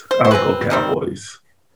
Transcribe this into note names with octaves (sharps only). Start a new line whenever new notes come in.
C5
C5
B2 G#3 C4 B4
C3 D#3 G3 C4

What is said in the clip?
I'll go Cowboys.